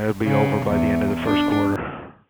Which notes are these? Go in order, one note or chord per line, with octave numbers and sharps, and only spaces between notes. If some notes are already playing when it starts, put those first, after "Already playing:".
C#3
E2
D4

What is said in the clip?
it'll be over by the end of the first quarter.